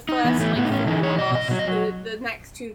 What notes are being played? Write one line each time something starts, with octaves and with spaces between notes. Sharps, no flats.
D#4
E3 B3
A3
A2 B3
D#4
C#4
E3 D#4
C#5
B2 D#5
D#5
F#3
D#5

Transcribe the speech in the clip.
first like four were lost. The the next two